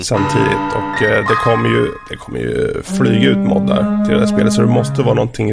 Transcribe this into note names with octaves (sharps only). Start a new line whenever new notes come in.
G2 C#3
A6 A#6
C6 D#6 G#6
G3
G#3
C#3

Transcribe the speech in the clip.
samtidigt och eh, det kommer ju det kommer ju flyga ut moddar till det här spelet så det måste vara någonting